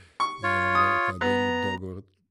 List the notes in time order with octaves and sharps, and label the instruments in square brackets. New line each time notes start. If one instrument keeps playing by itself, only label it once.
[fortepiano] C#6
[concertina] F4 C#5
[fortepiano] D#6
[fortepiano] B3 [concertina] A#5